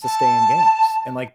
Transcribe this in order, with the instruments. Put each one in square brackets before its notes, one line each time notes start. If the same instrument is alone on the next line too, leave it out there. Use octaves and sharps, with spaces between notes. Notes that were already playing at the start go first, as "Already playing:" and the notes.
[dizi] A5